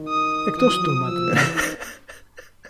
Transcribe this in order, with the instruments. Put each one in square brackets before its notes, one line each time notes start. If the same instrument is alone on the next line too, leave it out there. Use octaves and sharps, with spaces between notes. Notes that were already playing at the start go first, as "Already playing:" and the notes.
Already playing: [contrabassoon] D#3
[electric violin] D#6
[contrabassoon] E3 [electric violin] D#6
[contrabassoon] F#3
F3
F#3
[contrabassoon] F3 [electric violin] E6
[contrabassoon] E3
D#3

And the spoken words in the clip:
Εκτός του Don Matrix.